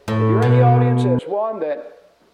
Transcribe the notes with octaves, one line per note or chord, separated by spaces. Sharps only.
A2
B2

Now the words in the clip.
if you're in the audience as one that